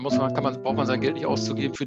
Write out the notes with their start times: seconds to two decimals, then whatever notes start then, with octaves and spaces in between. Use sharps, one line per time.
0.10 B2 E5
0.40 G3
0.69 A2 F4
0.98 E3 G3
1.27 A2 F4
1.57 E3 G3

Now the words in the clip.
muss man, kann man, braucht man sein Geld nicht auszugeben für